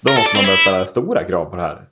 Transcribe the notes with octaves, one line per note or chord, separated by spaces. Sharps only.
A#4
A4
D5
C4
E4